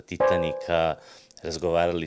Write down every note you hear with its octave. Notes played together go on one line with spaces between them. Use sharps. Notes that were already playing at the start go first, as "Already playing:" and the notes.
B4 C5 D5 G#5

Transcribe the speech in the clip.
Titanika. Razgovarali